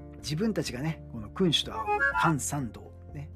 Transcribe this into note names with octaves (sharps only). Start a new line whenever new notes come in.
A4 C#6
G#4 G#5
C#5 F6 G6 G#6
A5 B5 F6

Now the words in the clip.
自分たちがねこの君主と仰ぐ関山道ね。